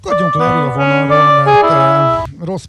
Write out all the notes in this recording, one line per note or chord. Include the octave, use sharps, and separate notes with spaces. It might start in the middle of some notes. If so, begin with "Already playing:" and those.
D5
B3
C#4
D5
G#4
E4